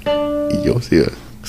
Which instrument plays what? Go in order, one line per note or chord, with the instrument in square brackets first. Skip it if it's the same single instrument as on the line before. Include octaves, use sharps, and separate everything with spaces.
[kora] D4